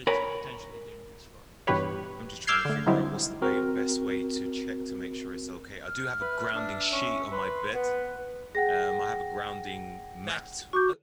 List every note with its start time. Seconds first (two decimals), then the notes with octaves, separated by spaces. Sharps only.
0.07 A#4 C#5 G#5 A#5 B5
1.67 G2 B2 E3 G4 B4 C#5
2.47 D6 E6 F6 G6 G#6 C7
2.65 D3 A3
2.86 D3 F#3 G3 C4 D#4 E4
3.42 C4 F#4 A#4
5.85 F6
6.21 B4 E5
6.55 D4
6.93 C#4
7.32 B4 C6
7.74 B3 B4
8.55 G#4 F#5 G5 A#6
10.73 F#4 C#6 D6 G6